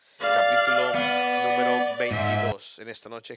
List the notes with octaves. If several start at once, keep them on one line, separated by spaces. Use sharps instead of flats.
D5 F5
B3 D5
G#2 E5